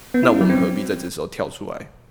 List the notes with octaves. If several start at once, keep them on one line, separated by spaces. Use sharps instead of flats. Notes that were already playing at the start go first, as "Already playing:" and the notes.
B3
E4
C#4
F#3
C4